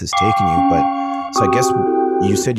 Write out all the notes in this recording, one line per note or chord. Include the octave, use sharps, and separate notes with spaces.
F5 G5 C#6 D6
C#4
C4 F#4 G4 G5 C#6 D#6
E4 A4